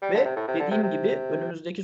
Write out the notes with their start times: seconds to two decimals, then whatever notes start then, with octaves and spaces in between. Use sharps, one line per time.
0.02 G3
0.14 D3
0.25 C3
0.36 A2
0.48 C3
0.60 D3
0.71 C3
0.83 C3